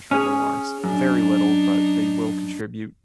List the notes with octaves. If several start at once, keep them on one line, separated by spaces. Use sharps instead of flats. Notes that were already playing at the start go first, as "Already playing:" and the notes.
C#4 G#4
F#2 D4 D#4